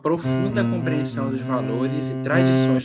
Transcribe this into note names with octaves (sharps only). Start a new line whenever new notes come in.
C3
A#2
C3
A#2
C3
C3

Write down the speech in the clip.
profunda compreensão dos valores e tradições